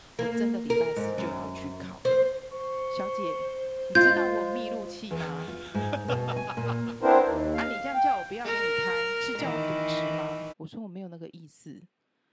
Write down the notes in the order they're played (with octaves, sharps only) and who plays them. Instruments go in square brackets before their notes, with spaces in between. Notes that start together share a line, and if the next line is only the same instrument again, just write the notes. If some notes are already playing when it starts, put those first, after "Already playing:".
[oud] A#3
A#4
G#2
F#2
C5
[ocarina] C5 [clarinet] C#6
[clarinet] G#3 [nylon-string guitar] F4 [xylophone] G6
[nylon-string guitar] E2
F4
G#2
B2
G#5
A#2
[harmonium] B3 C4 D4 E4 A#4 C5
D#2
F5
G5
[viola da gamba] A#4
D#3 E3